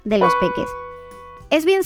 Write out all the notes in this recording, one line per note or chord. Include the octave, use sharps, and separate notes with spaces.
B4 C#6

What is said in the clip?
de los peques. Es bien